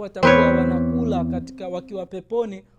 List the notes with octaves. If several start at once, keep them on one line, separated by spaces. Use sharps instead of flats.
E2 C4 B4 C#5